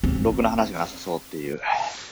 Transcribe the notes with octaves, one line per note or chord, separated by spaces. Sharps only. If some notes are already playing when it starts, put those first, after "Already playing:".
C4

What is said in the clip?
ろくな話がなさそうっていう。